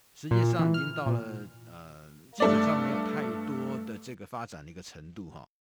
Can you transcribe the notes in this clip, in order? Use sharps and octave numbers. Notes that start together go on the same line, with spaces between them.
A#2
E3
F6
A#2
G2 A3 D5